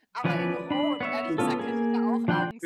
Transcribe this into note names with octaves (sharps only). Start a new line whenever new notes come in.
E3 F3 C#4 B4 D5
D4 B5
B3 C#5 E5
B3 C#4 F4 A4
A#3 G#4
F3 D4 F#5 G5 C6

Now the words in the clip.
Aber in Rot, ehrlich gesagt, hätte ich da auch Angst.